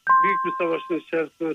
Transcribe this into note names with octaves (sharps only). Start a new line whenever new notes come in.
C6 G6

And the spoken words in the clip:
büyük bir savaşın içerisine